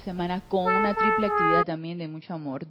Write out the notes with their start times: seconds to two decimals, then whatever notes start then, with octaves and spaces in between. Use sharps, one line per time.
0.65 A4
0.96 A4
1.27 G#4